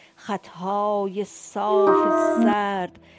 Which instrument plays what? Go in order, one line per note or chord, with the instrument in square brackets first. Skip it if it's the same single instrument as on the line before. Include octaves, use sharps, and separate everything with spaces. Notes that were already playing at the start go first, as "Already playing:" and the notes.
[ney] G4
[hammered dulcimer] D#4 F4 D#5
[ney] E5
A#3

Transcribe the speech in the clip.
خطهای صاف سرد